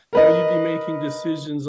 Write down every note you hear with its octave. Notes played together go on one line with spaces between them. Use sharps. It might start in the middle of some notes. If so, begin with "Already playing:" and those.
A#4 B4 D#5